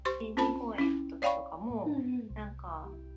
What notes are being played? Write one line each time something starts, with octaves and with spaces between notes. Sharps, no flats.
G4 C5 C6 C#6
C4 C#4 F4 C5 A5 B5
C#4 E4
C#5 D5 F5 G5 B5 C#6